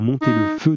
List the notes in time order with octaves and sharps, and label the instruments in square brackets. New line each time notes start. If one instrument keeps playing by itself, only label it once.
[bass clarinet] D#4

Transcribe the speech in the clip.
monter le feu